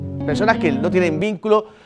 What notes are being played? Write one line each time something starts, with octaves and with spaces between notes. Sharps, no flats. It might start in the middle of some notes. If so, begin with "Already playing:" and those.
Already playing: F#2 C#3
C#4
G#2 B3
A#3
G#3
F#3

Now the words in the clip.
personas que no tienen vínculo